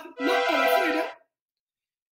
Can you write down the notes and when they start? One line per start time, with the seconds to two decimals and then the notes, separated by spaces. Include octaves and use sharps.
0.15 B4 E5 F5 G5